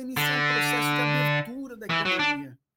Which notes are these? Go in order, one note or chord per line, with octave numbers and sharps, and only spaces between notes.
D3
E3
F#3
D4